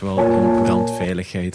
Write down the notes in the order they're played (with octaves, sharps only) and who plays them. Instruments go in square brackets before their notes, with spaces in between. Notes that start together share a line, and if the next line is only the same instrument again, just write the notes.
[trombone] A#2 [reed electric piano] C#5 G#5 A5